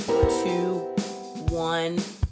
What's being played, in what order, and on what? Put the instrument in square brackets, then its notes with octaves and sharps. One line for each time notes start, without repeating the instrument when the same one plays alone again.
[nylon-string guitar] B3 C4 E4 G4 A#4